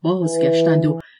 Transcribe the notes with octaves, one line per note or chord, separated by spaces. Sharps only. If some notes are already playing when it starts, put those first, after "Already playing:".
E3